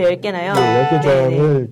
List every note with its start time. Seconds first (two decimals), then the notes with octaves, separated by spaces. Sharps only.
0.55 A4 B4 F#5